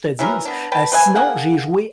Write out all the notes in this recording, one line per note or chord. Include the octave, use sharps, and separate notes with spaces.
E3 F#3 B3 A#4
B3 D4
B4 G5 A5
C4 B4 D#5 G#5
A#3 D4 G#4 F#5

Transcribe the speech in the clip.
te dise? Euh, sinon, j'ai joué